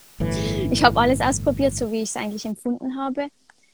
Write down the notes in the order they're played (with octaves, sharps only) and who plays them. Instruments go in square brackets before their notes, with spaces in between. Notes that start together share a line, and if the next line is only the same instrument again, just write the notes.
[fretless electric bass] G1 A2 E3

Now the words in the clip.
Ich habe alles ausprobiert, so wie ich es eigentlich empfunden habe.